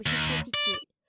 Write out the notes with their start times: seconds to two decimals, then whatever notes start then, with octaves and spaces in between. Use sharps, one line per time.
0.06 D#2
0.54 D5